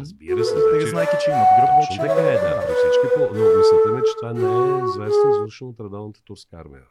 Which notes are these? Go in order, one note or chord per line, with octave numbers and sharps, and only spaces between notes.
F#4
A4
B4
A4
D5
F#5
E5
C#5
B4
C#5
D5
C#5
B4
A4
F#4
G#4